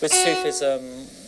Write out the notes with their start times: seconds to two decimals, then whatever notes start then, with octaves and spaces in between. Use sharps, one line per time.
0.11 F#4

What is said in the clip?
with Sufism,